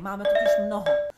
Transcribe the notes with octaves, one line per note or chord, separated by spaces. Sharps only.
D5
E5
D5
D5